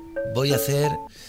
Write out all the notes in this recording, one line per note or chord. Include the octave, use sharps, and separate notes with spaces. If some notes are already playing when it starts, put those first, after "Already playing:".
Already playing: E4
C#5
C#4 A4 C#5
A5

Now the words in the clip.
voy a hacer.